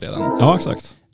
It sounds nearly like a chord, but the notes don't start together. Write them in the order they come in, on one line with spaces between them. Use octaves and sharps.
E4 A#4 D#4 C4 A4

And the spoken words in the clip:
redan. Ja exakt.